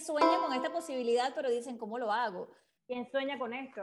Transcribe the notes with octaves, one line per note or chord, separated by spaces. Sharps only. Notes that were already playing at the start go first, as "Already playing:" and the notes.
E4 C5